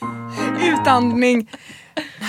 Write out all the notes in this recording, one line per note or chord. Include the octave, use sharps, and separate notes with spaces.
A#2 C6
G#3 C4 D#4
G#5
G#2 A#5